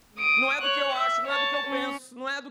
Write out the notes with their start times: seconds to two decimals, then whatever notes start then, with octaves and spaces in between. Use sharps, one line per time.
0.19 D#6 D7
0.62 C#5 F#6
0.96 E5
1.27 C#5 A5
1.67 C#4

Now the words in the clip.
Amém. Não é do que eu acho, não é do que eu penso, não é do